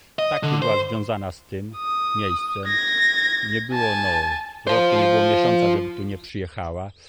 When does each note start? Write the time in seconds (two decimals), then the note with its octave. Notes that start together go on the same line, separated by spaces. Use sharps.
0.19 D#5
0.43 D3
0.62 C5
1.77 D#6
2.67 G#6 A#6
3.73 G#5 A5
4.67 F4 C5